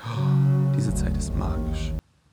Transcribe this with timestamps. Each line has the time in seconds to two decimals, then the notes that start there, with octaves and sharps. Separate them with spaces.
0.11 C#3 F#3
0.88 F#1 D2
1.30 A1 D#2